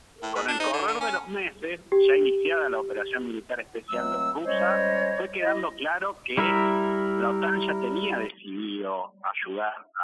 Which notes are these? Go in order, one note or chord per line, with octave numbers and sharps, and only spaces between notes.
A2
G#2
D4
D#4
D3
D3
C#4
G4
C#2 F#3 A3 C4 E6
G3 G#3 C#4 C5 C#5 D#5
E4 D#5
G3 E4 A#4 E5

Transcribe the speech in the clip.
Con el correr de los meses, ya iniciada la operación militar especial rusa, fue quedando claro que la OTAN ya tenía decidido ayudar